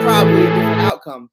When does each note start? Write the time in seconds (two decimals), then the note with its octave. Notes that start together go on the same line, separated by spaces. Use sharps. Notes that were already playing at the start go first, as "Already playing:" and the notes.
Already playing: A2 E3 A4
0.12 G#4